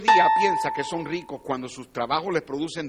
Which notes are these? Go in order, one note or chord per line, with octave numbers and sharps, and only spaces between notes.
A5 A#5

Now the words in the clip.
día piensa que son ricos cuando sus trabajos les producen